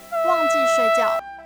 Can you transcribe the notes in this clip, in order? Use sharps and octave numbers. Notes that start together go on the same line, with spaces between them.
E5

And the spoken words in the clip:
忘记睡觉，